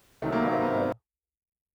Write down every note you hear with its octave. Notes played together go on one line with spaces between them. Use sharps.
C3 D#3 F#3 A3
A#3
B3
C4
B3